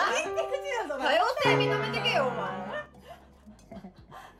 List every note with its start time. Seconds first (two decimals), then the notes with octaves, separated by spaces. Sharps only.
0.26 G4
1.45 C#3 G#4 B4 B5 C7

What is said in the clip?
口だぞ多様性認めてけよお前